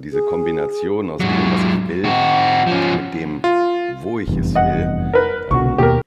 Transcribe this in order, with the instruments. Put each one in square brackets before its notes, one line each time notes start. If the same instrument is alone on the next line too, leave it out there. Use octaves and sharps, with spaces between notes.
[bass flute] G#4
[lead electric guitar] G#2 F#3
C4 F#4
F3 C#4
[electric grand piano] F4
[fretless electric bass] F1 E2 G2
[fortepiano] D#5 F#5
A#4 B4
[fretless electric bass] C2 B2 D3 [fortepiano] F#4 C#6
[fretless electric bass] D#2 B2 A#3 [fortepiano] G4 A#4